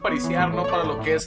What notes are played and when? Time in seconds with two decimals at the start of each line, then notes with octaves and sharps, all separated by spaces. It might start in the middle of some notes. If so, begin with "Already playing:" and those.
Already playing: C#5
0.09 B3
0.24 E3
0.39 A2
0.53 A3
0.64 C#5
0.68 A3 D5
0.84 A2
0.99 A2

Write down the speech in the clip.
pariciar, ¿no? Para lo que es